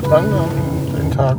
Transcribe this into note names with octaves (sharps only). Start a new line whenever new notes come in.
C#3 B4
E4
C#4
C#4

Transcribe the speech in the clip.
dran an den Tag?